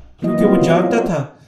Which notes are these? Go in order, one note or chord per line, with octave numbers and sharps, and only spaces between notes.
E3 F#3 A#3 B3 E4 D#5
F#3 G3 A#3 C4 F4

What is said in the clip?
کیونکہ وہ جانتا تھا